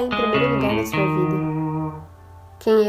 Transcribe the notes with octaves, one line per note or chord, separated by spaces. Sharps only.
G#3
C#3
C3
A2
D#3